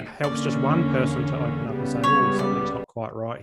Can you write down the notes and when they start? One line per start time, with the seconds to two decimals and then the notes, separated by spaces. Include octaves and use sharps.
0.24 E2 D3 A#3 C#4 D5
1.67 C#2 C#3 G3 B3
2.04 C#5
2.39 D5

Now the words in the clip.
it helps just one person to open up and say, "Oh, something's not quite right